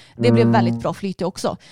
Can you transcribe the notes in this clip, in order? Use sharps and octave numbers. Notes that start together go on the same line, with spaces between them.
A#2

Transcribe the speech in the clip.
det blev väldigt bra flyt också.